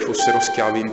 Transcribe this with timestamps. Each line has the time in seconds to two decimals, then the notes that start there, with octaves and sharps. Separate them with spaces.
0.19 G5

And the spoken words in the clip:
fossero schiavi in